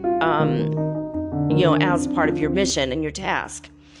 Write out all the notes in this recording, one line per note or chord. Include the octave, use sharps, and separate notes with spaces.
F4
F4
D#3
D#3
D#4
D#4
D#4
D3
D#3
D4
F2
D4
F3
C4